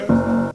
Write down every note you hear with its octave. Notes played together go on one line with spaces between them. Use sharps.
F#1